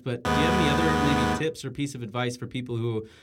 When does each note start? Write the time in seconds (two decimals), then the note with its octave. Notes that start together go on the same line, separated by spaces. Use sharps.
0.25 D#2 G#2 B3